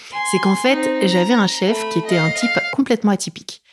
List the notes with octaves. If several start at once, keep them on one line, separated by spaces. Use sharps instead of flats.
G#5 C6
C4 D#4
A#5
A3 B5
D#5 F5
F5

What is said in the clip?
C'est qu'en fait, j'avais un chef qui était un type complètement atypique.